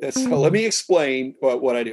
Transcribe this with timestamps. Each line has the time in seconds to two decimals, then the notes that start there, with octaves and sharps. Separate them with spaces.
0.16 C4
0.26 B3
0.36 D3